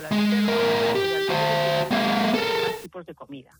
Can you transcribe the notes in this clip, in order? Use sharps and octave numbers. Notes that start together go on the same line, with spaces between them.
G#3
A2 A#4
G4
F#4 C5
G#3 A#3
A4 A#4